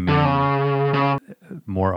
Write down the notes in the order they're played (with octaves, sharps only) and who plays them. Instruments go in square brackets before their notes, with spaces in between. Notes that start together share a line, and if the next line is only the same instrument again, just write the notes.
[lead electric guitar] D3
C#3
C#3